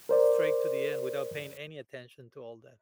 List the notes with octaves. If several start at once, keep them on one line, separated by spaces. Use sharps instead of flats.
A#4 C5 D5